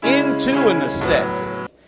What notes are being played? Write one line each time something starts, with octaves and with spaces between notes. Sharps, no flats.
C#3 G#3 C#4 E4
C#3 G#3 C#4 E4
A2 F#3 B3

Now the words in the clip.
into a necessity